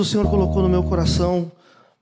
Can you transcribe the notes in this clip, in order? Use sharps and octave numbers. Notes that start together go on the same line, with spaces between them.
D#2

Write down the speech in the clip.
o Senhor colocou no meu coração